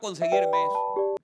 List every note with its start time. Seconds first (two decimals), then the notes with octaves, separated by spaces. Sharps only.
0.22 E5
0.32 G4 B4 D5 G5
0.53 B5
0.75 A5
0.96 G4 D5